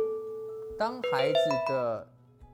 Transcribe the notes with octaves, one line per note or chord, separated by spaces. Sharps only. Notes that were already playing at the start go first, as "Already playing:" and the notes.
Already playing: A4
B4
C5
E5
B5
B5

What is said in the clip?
当孩子的